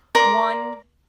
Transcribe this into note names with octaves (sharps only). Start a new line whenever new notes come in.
A#4 D5 C6